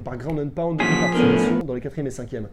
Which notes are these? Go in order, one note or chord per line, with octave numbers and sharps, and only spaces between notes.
F#2 A#2 F3 C#4 G#4 B6
A2 D3 B3 C#4 A#4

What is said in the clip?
par ground and pound ou par soumission dans les quatrième et cinquième.